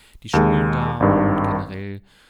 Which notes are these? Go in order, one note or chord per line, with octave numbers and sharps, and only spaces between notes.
D#2 D#3 G#3
G#1 G2 D#3